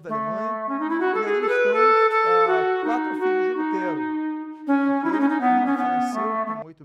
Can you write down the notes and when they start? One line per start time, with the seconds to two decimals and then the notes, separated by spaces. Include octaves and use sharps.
0.09 A3
0.69 C#4
0.79 D#4
0.90 E4
1.00 F#4
1.14 A4
1.25 G#4
1.41 A4
1.49 B4
1.74 A4
2.10 A4
2.47 F#4
2.84 D#4
3.20 F#4
3.57 D#4
4.67 C#4
5.04 E4
5.12 D#4
5.20 C#4
5.29 D#4
5.41 B3
5.66 C#4
5.77 B3
6.14 A3
6.46 A3